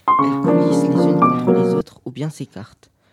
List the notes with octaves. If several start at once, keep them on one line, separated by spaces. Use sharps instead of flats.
C6
C#3 C#6
F3 A#3 D4
C#3
F3 A#3 D4
B2 D6
F#3 A#3